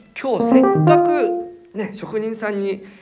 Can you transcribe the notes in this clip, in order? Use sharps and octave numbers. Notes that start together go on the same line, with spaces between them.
A#3
C4
G4
D#3
F4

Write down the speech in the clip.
今日せっかくね職人さんに